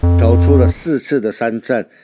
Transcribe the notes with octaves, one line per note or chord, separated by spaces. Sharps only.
F2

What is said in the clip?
投出了四次的三振，